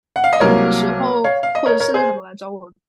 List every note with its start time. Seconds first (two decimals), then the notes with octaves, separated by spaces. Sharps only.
0.16 F#5
0.24 F5
0.33 D#5
0.40 C2 C3 F#3 A#3 A#4 C#5
1.24 C#5 F5
1.43 F5
1.55 D#5
1.66 A#4 C#5
1.80 A#4 C#5
1.94 G#4 C5